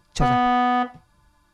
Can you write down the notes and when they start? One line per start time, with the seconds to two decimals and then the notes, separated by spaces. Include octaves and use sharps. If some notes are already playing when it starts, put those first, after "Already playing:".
0.20 B3